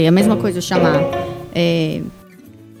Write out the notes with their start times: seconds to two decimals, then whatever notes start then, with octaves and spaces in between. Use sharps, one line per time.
0.20 A#2 F3
0.75 F#2 C#3 F3 B3
0.94 C#4
1.13 F4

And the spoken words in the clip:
É a mesma coisa eu chamar. é,